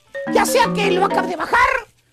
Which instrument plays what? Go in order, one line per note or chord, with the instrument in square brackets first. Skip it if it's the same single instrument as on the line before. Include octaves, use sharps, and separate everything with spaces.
[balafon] C#5
A#3 D#4
C5
F3 F#4 C#6
C4 F4 G4 A#4 C5
B3 D4 B4 C#5 E5 A#5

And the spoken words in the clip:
Ya sea que lo acabe de bajar